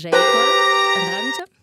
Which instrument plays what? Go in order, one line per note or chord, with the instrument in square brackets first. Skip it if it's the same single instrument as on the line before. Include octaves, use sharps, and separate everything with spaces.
[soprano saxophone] G4 [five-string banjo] B4 C5 [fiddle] A#5